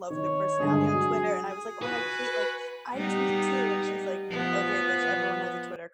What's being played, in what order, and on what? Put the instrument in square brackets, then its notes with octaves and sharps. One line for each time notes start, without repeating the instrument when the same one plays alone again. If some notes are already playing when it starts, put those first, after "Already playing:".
[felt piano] D#3 [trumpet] C#5
[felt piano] G2 D3 G#3 [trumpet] G#4
[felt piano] F#3
[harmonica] G#4
[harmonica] F#4 G#5 [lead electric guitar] B4
[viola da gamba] G3 B3 D#4
F3 B3